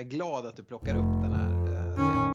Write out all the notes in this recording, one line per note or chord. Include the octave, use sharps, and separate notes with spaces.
F1
F2
D#3 C#4